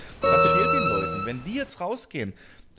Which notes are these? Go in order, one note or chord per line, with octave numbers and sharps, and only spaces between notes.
E2 A#4 C#5 E6